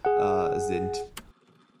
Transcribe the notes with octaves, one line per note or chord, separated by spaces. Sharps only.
G#4 F#5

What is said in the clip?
äh, sind.